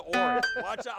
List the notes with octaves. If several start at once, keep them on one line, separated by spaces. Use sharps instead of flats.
B3
G6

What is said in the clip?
orange. Watch out!